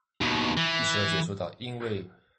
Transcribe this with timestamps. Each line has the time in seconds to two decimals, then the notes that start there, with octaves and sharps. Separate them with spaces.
0.21 D#2 B2
0.57 E3